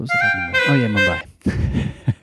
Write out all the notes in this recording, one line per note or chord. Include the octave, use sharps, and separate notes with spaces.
F5
G5
C5
B4
C5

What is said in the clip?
was i talking about? Oh yeah mumbai